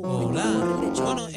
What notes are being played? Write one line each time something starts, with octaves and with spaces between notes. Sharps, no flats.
F#3
F2
E2
A2
F3
F#1
C3